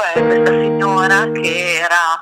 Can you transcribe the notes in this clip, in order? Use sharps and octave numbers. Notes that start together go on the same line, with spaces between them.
D#3 A#3